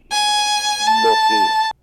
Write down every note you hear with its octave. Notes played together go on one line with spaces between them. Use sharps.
G#5
A5